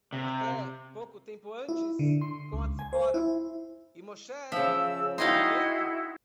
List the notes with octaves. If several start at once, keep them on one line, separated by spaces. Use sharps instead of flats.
C3
E4
D3
C6
C#2
G#5
C5
E4
C#3 F3 E5 E6
D#4 E4 F#4 G#4 D#5 F5 G5 C6